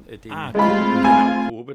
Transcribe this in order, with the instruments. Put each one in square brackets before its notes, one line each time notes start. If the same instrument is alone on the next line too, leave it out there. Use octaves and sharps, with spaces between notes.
[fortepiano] G#3 B5 [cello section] A3 C4 F4
[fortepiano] G#5